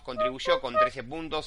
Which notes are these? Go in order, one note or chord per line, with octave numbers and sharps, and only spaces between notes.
D#5
C5
D#5